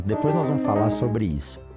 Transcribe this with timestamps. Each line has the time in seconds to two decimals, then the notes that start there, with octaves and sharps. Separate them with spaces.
0.12 D4 D#4
0.28 G4
0.43 C4 D#4
0.65 D4
0.76 G#3 D#4
0.92 D#4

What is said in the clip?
Depois nós vamos falar sobre isso.